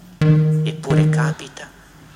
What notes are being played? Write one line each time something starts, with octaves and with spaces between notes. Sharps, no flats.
D#3
D#3